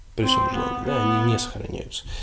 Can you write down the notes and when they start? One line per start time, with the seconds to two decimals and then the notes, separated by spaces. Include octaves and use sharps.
0.23 C4
0.53 B3
0.85 B3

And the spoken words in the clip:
При всем желании, да, они не сохраняются.